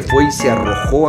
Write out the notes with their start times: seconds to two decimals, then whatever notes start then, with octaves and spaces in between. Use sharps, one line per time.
0.10 A5
0.40 A#3 G#4 C#5
0.65 D5 D#5 F#5